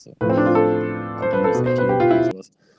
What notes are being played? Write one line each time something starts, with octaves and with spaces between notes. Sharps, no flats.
A2 F3 B4
C4
D4
F4
A4
C5
B4
A4
B2
C5
B4
G4
F4
E4